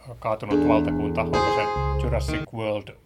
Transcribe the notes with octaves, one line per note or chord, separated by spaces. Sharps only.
E2 D4 G#4 A4
G#4 C5 D#6
C#2
D#3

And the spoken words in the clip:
kaatunut valtakunta, onko se Jurassic World